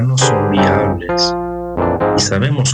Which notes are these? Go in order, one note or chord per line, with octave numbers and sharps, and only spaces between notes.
D3 G4 G#4 B4 C5 A#5
C#3 C4 D#4 G4 A4
F3 F4
F2 A#2 E3 D4
G#2 F3 G#3 C4